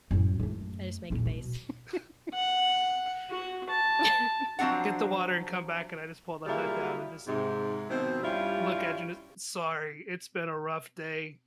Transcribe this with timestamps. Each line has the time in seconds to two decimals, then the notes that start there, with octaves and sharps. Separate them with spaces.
0.11 F#2 A2
0.40 F#2 A3
1.10 E2 A#2
1.26 B2
2.34 F#5
3.30 F#4
3.69 A5
4.59 F3 F#3 C4 D4 F#5
6.47 F#3 G3 A#3 E4 F4 G#4
7.27 G#2 C3
7.89 B2 D#3 F3 C4
8.23 G2 G3 C#4 E4 F4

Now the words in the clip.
I just make a face. Get the water and come back, and I just pull the hood down and just look at you and just, sorry, it's been a rough day.